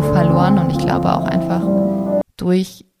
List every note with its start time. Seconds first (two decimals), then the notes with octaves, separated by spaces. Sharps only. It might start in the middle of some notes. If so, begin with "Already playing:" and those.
Already playing: D2 D3
0.30 C4
0.74 F3
1.18 E4
1.62 G3
2.06 D4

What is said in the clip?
verloren und ich glaube auch einfach durch